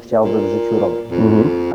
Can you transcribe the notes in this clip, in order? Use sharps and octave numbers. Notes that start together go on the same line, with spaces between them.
A#2
F2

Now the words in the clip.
chciałby w życiu robić. A